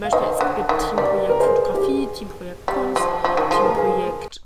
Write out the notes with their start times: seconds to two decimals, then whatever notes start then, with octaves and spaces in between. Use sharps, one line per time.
0.04 F5
0.13 D#3 C5 D#5
0.41 D3
0.69 D#3
0.98 G3 A#4 D5
1.30 A#4
1.40 G#4 C5
1.74 G4
1.83 G#4
2.68 G3 G4
2.96 F3
3.24 F3
3.37 D#3
3.51 F3 G#4
3.65 A#4
3.76 G#4